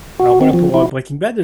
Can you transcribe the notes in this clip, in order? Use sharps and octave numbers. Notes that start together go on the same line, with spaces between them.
F#4
C4
F3
E4